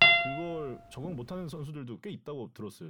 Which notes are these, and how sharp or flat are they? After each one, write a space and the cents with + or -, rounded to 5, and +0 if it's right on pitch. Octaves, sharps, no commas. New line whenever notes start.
F5 -30